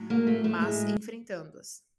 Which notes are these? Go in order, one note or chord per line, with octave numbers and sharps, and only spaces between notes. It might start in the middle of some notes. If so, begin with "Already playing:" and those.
Already playing: A2 F#3
A#3
A3
A3
A2 F#3 G#3